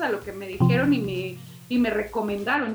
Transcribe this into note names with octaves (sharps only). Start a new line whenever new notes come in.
C3 F3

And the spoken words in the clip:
a lo que me dijeron y me, y me recomendaron.